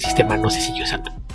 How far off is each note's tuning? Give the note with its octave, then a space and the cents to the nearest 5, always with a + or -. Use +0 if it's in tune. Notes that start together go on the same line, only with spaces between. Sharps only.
E3 +0 D#4 +40 F#5 +0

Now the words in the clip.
sistema no se siguió usando.